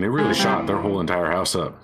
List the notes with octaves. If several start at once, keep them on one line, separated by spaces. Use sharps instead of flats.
C3 E3 G#3 A3 C4 F4
G3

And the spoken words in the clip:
They really shot their whole entire house up.